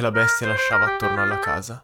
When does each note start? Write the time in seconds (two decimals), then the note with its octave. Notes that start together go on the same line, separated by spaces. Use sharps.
0.14 A#4
0.44 C5
0.58 C5
0.72 A#4
0.87 G4
1.02 G4
1.17 F4
1.31 G4
1.44 A4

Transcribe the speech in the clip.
la bestia lasciava attorno alla casa.